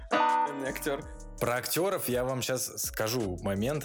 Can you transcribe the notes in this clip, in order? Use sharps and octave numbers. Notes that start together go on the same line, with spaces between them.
B3 D4 D#4 B4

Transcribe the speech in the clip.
Охуенный актер. Про актеров я вам сейчас скажу момент.